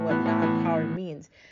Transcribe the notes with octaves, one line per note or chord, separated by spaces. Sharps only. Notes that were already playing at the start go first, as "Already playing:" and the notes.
Already playing: A2
E3 B3
A2
E3 B3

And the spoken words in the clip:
what non power means.